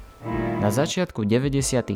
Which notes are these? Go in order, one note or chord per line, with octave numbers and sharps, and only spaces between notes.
A#2 D#3 G3 A3 E4 F4